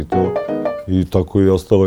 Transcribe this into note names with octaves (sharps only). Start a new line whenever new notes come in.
B2 F#3 B3 F#4
G#4
D5
D#3 G#3 B3 D#5
D5